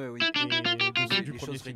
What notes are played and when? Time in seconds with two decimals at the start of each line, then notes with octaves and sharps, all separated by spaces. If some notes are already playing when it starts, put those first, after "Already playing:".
0.22 E4
0.36 D4
0.52 E4
0.66 F4
0.81 G4
0.97 F4
1.12 G3